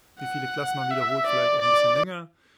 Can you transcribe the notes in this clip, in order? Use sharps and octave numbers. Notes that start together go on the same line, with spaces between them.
F#5
E5
D5
D5